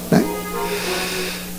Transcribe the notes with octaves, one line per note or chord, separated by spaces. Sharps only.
F3 B3 D#4 G#4
F3 A#3 F4 A#4
F#3 B3 F4 F#4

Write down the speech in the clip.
Né?